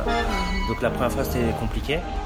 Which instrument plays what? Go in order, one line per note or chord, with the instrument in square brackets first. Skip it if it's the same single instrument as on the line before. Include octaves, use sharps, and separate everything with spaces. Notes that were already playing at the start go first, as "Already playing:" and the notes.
[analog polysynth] A#3 G#4 F5 A6
B5 C#7
D#2 G#3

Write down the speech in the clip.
Mhm. Donc la première fois c'était compliqué,